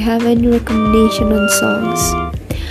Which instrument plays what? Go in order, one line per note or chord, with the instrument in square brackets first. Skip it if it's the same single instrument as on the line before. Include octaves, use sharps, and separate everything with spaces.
[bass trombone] A2
[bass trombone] G2 [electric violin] D#4 D6
[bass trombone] G3
[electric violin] F6
[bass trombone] E2 [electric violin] F4 D6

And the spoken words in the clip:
have any recommendation on songs.